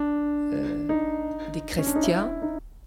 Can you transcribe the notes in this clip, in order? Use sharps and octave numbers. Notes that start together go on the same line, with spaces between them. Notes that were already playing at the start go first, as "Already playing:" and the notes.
Already playing: D4
D#4
C#4
D4
D#4
E4
D#4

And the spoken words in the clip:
euh, des chrétiens